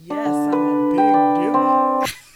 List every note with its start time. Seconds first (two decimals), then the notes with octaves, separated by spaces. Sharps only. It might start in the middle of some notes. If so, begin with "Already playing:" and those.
0.10 D4
0.25 D3
0.52 B4
0.98 G5
1.14 D5
1.54 C4